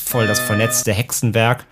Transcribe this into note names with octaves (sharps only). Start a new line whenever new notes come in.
B2 D#5 A6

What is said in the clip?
voll das vernetzte Hexenwerk.